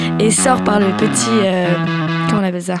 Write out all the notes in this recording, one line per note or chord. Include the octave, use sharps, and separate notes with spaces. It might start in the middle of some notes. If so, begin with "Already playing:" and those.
Already playing: E2
F#2
G#2
D#3
C#3
B2
A#2
E3
E3
D#3
E3